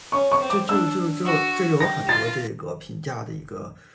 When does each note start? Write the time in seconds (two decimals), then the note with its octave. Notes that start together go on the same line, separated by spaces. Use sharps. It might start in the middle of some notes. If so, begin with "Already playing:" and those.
0.12 C#4 C#6
0.32 C#6
0.41 C4
0.50 D6
0.69 D4 E6
1.25 F#4
1.80 G4 A#6
2.09 F4 A6